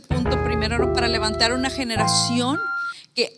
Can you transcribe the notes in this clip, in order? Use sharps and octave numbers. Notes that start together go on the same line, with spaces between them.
E2 D3 F3
A1 D#2 B2 G#4
F4 G4 E5
A2 E3 F5 G5 C6
F6